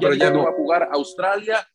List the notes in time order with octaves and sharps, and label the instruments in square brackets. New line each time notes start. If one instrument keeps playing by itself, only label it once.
[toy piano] F#4 C#5 F5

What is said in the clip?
pero ya no va a jugar Australia,